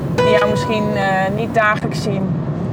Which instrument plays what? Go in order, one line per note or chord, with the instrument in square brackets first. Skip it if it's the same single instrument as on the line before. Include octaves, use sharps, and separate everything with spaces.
[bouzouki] B4